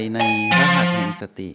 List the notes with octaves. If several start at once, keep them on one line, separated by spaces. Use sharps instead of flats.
G#5
F3